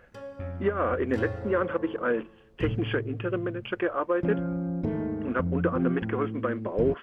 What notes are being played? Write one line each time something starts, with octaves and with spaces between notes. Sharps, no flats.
C#4
F2
A2 C#3 F3
A2 C3
F3 C#4
D#2 G#2 D#3 A3
F2
F3 C4
A2
F#1 E2